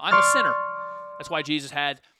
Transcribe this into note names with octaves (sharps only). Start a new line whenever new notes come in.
D5 C6 C#6 F6 A6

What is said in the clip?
I'm a sinner. That's why Jesus had